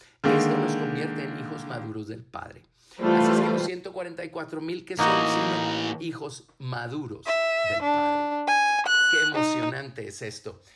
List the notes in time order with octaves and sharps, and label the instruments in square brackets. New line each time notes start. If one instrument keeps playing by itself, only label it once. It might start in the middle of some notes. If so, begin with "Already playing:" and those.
[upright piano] D3 D#3 G#3 A#3
[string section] E3 G3 A3 F4 B4 C5
[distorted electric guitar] A2 E3 [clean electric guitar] A#3 D#4 F#4
[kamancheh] E5
D4
G#5
F#6
D#4